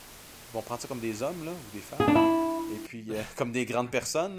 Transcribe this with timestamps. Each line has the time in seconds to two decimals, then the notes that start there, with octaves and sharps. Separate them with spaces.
2.00 G#4
2.08 D4
2.15 E4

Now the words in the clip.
ils vont prendre ça comme des hommes là, ou des femmes, là, et puis comme des grandes personnes.